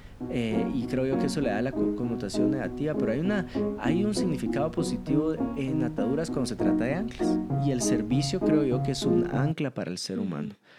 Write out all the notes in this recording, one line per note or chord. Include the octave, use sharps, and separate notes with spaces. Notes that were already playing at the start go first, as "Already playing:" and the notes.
B2
F#3 A#3 C#4
B2
F#3 A#3 C#4
B2
G#3 D#4
B2
G#3 D#4
B2
G#3 C#4
B2
G#3 C#4
A#2
F#3 B3
A#2
F#3 B3
D#3
A#3 C#4
D#3
A#3 C#4
B2
F#3 A#3 D#4 F#4
B2
F#3 A#3 D#4 F#4
C#3
G#3 D#4 G#4
C#3
G#3 D#4 G#4
C#3
F3 G#3
C#3